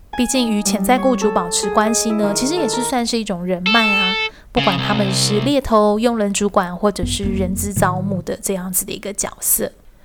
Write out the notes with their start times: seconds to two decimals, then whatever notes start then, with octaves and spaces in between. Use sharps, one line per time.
0.13 G#5
0.34 D#4
0.66 G3
0.98 C#5
1.21 A4
1.63 G#4
1.86 D#5
2.10 E4
2.23 D#3
2.57 A4
2.73 A#4
3.67 A4
4.58 C#3
4.78 C2
7.03 G#1 F#2 B3
7.23 E1 F2 F3 A#3
7.76 A2 D#3 F#3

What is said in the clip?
毕竟与潜在雇主保持关系呢，其实也是算是一种人脉啊。不管他们是猎头、用人主管，或者是人资招募的这样子的一个角色。